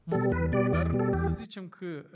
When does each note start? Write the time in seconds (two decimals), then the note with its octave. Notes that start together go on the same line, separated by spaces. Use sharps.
0.12 B2 G3 A4
0.32 E2 B4
0.52 B2 G3 D5
0.73 E2 D5
0.93 B2 G3
0.99 A4
1.13 E2 G4